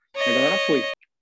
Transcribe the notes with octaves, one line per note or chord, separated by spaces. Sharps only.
C#5 D#5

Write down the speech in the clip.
E a galera foi.